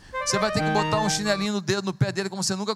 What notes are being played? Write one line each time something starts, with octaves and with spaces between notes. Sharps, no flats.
C5
D5
C5
D#5
D5
D#5
D#3 G5
A#5
A5
G5
D6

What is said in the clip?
Você vai ter que botar um chinelinho no dedo, no pé dele, como você nunca